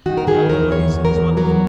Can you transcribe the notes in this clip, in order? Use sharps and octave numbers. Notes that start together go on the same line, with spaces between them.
D#3 F#4
A#4
D#3 G#4
E2 A#4
E2 C#5
E2
A#4
E2
F#3 A#4